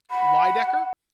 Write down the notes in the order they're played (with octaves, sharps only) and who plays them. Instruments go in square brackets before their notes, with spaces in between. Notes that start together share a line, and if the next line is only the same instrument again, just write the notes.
[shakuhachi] F#5 [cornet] B5